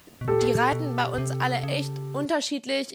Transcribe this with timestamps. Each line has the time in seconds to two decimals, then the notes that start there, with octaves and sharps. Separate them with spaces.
0.21 B2
0.28 A#2 G4 A4
0.72 B2
1.18 C3
1.63 C#3